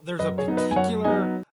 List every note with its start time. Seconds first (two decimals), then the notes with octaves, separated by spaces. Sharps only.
0.19 F#2 B4 D#5
0.38 G#4 C#5
0.48 F#3 B3 D#4
0.57 B4 D#5
0.71 G#5
0.76 F#2 C#5 F#5
1.04 F#3 B3 D#4 D#5 G#5